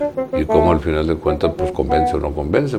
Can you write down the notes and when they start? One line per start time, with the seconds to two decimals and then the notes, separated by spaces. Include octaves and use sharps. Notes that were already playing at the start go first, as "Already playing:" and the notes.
0.01 D4
0.17 C4
0.33 C4
0.49 A3
1.26 F#3
1.43 E3
1.58 F#3
1.90 B3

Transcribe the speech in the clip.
y cómo al final de cuentas pues convence o no convence.